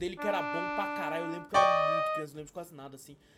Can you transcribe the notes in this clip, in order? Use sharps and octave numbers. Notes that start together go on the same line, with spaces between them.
D4
D5 D#5 G5 C#6